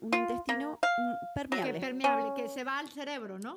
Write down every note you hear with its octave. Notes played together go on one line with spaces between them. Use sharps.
F4
A#3
F5
F#3
C#4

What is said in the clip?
intestino mm, Que permeable, permeable, que se va al cerebro, ¿no?